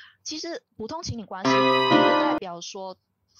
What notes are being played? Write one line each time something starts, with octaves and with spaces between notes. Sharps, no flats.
C3 C5 B5 D#6
D4 D#4 F4